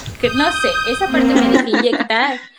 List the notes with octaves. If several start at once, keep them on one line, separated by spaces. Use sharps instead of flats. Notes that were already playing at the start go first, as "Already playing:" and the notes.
D#6 G6
A#3 C4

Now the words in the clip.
Que, no sé, esa parte me dejé inyectar.